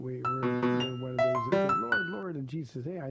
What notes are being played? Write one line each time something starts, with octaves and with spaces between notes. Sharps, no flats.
E6
B2
B2
F7
E5
C6
G3
E6
F#6